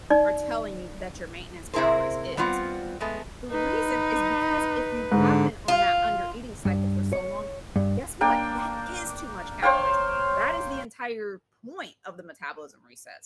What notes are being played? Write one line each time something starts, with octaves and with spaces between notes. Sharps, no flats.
D#4 D5
C3 C4 E4 G#4 A#4 C5
G3 B3 C4 F4 F#5
G#3 A3 B3
D#4 B4
G#2 D3
F4
G2
C#5
G2
A#3 D4 G5
C5 C#5 F5 G5